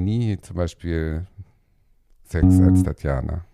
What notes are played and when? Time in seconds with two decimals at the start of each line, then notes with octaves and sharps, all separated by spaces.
2.43 F#2